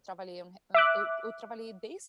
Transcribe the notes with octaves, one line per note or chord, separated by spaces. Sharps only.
E5 D6 F#6